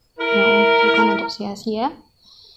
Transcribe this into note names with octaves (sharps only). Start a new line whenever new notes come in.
E4 A#4